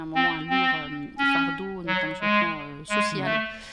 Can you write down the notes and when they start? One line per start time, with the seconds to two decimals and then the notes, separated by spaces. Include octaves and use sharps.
0.15 C4
0.50 C4
1.18 C#4
1.87 F#3
2.21 G#3
2.90 G#3
3.25 A3